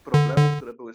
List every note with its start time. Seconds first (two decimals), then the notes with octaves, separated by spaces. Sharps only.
0.14 D3
0.37 D3